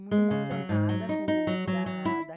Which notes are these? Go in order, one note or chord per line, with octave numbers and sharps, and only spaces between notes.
G#3
C#3
F#3
G#2
F#3
D#4
D#4
F#3
F#3
F#3
E4